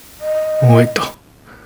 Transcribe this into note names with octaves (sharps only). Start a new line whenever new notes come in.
D#5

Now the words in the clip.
おいと。